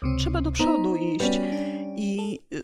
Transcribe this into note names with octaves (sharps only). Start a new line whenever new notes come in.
C#2 C3 C4
B3 D#4 C5
G3 B3 C#4 F#4 B4
D4
A4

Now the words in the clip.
trzeba do przodu iść. I,